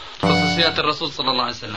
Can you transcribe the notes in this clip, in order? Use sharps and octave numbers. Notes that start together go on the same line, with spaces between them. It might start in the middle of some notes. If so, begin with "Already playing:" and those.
G2 F3 F#5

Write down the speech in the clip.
خصوصيات الرسول صلى الله عليه وسلم.